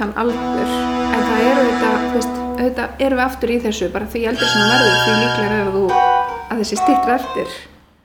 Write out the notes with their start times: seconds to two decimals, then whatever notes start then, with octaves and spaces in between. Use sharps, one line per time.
0.29 E3 B3
4.37 B2 F6 G6 G#6
5.89 F#4 G4 B4 G5
6.28 A#4
6.76 F#4 E5
7.23 C5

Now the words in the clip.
þann aldur. En það eru þetta, þú veist, auðvitað erum við aftur í þessu bara því eldri sem þú verður því líklega er að þú að þessi stittra eftir